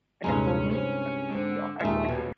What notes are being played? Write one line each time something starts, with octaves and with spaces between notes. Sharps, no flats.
D#1 C2 G2 G#3 C#4 D#5 A#5
C#4 C5
G#2 D3 C4
D#2 A#2 G#3 D#4 E5 A5 F6
C#2 B2